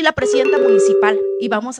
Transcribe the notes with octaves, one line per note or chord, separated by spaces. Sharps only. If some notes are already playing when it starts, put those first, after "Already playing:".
G#4
B4
G4
C#5
G4